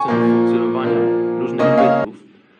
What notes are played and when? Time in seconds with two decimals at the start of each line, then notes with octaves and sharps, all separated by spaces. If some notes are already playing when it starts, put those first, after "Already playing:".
Already playing: G#5 C#6
0.08 A#2 F3 A#3
0.84 A#2 F3 A#3
1.59 C#3 A#3 C#4 D#5
1.78 C#5 F5